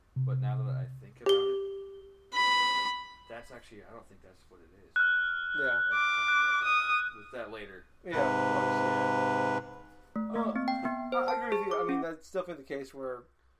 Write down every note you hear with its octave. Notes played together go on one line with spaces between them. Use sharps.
C3
G4 G7
B5
F6 F#6
D6
F#6
D#6
G#2 C3 B4
A3
A#3
C4
G5
B3
C5
A5
G#4
D6
C#4